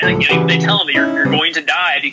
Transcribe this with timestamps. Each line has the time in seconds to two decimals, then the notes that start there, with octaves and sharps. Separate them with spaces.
0.03 C#2 A2 F3 F#3 A4
0.29 C#3 E3 F#4 G4 B4 F#5
0.95 C#4 D#4 E4
1.25 C#3 G3 B3 C4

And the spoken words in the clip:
Like you know, even they tell him that you're you're going to die if you